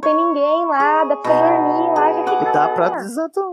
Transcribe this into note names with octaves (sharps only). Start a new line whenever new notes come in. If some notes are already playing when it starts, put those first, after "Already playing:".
C#5
G#4
B2 D#4
G#4
G#4 F#5 D6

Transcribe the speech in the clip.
tem ninguém lá, dá pra você dormir lá, já fica Dá lá. pra exato,